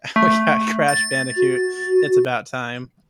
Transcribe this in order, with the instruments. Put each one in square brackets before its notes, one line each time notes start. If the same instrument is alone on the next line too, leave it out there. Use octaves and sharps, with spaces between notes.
[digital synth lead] A3
A6
[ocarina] F#4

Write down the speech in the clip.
we got Crash Bandicoot, It's About Time,